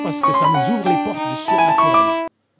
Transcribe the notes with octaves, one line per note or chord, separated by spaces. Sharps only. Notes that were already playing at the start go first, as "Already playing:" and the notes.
Already playing: D4
C#4 C#6
C6
B5
C#4 F#5
D4 G5
D#4
E4 A5
G#5
A5
E4 C#6
D6